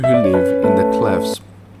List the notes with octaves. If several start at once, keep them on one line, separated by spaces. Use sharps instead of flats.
E5
D5
C#5
C#4 B4
A3 B4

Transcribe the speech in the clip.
who live in the clefts